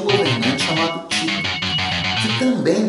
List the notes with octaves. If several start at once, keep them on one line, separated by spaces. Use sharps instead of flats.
B2
A#2
G2
F#2
G#2
G#2
G2
F#2
F#2
F#2
F2
F#2
A2
A#2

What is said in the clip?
governante chamado Tito, que também